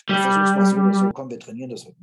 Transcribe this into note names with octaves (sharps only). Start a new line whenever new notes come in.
G3